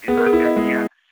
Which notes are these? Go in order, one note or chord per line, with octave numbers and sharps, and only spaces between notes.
B3 G#4
A#4
G#4
E4
D#5
G#3